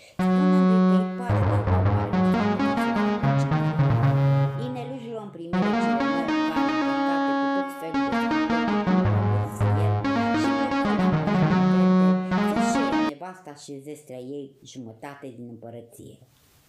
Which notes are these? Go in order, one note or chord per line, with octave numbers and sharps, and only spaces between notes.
F#3
G#2
F#2
G#2
F#2
G#2
F#3
A#3
G#3
C#4
A#3
G#3
C#3
D#3
C#3
A#2
C#3
F#3
G#3
A#3
C#4
D#4
C#4
D#4
C#4
C#4
A#3
D#4
A#3
G#3
F#3
G#2
G#2
C#4
A#3
D#4
C#4
C#4
G#3
F#3
D#3
G#3
F#3
D#3
F#3
F#3
G#3
A#3
C#4
D#4